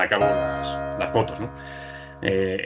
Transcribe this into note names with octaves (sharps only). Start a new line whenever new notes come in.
C#2 D#5 F5